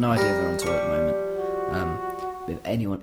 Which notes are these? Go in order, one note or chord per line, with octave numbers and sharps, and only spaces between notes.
G3 A#4
F3 G3 C#6
F#4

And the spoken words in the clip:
no idea if they're on tour at the moment. Um, but if anyone